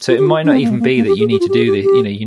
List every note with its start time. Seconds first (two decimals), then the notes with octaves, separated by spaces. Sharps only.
0.09 F4
0.18 G4
0.26 F4
0.45 D4
0.53 C4
0.62 A#3
0.70 G#3
0.79 A#3
0.97 A#3
1.08 G4
1.20 G#4
1.31 G4
1.40 F4
1.49 G4
1.57 G#4
1.66 G4
1.83 G4